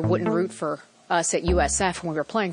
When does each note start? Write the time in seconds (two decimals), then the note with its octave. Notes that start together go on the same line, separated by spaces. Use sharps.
0.04 A2
0.26 A3
1.48 C#2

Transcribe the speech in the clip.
wouldn't root for us at USF when we were playing